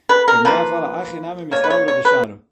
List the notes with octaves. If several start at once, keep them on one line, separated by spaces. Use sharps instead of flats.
B4
A#4
F3 A#3 B4
B2 A#3 C#5
B4
C#5
C#5
B4